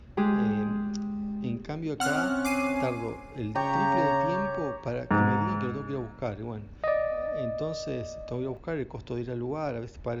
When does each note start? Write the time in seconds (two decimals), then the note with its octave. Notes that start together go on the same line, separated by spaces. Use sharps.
0.17 G#3 G4 G#4
2.00 C3 C4 C#4 F#5 F6 F#6
2.45 G#5 D6 C7 D#7
3.55 C#3 G4 C#5 A#5
5.11 G#2
6.84 D5 D#5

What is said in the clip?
Eh, en cambio acá tardo el triple de tiempo para que me digan que lo tengo que ir a buscar. Y bueno entonces tengo que ir a buscar el costo de ir al lugar a veces pagar